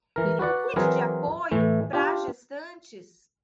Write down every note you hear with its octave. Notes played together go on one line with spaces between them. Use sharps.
E3 A#4
F#4 B4 D5 F#5
E3 F#3 C4 G#4 A#4 B4
A2 E3 A3
D4 F4 G4